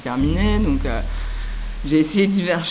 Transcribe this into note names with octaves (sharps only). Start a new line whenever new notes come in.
D#1 G3